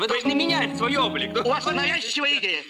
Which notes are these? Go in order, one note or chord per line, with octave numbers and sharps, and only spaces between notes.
G#3 C#4
D#3
F2
F2 D#4
G#3
D#3
F2 F4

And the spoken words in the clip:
Вы должны менять свой облик. Ну, У вас навязчивая идея.